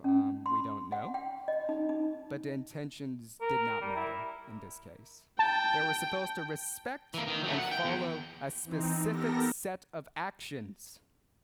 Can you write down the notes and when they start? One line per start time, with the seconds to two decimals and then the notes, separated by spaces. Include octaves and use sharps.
0.04 C#4
0.46 C6
0.92 F#5
1.14 G5
1.48 D#5
1.69 D#4
1.89 D#4
3.41 A#4
3.81 G3
3.96 E4
5.39 G5 A5
7.14 E3 A#3
7.27 D#3
7.44 F#3 A3
7.58 F#5
7.71 G5
7.85 E2
8.63 E3 C4 D#4
9.06 B3 G4 A4 A#4 A#6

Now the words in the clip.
Um, we don't know. But the intentions did not matter in this case. They were supposed to respect and follow a specific set of actions,